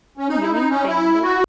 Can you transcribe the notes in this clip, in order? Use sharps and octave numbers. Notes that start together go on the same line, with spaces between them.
C#4
D#4
E4
D#4
C#4
E4
F#4